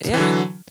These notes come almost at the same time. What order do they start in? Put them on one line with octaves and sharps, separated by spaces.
E3 D3 F#3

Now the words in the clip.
Ja.